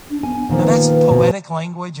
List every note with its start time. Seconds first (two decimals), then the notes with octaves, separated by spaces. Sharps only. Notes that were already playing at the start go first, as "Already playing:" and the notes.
0.11 D4
0.23 B3 G#5
0.49 A#2 D#3 F3
0.62 B4
1.11 B2